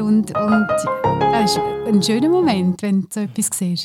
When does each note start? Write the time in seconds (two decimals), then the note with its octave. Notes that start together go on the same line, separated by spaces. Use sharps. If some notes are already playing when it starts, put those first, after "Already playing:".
Already playing: D#2 D#3 F#3
0.35 D#5 D#6
0.48 D#6
0.52 F5 F6
0.69 D#5 D#6
0.86 C5 C6
1.04 C#2 C#3 F3 A#4 A#5
1.21 G#4 G#5
1.38 G#4 G#5
1.56 G#4 G#5
2.42 F#2 F3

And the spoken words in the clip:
Und, und das ist ein schöner Moment, wenn du so etwas siehst.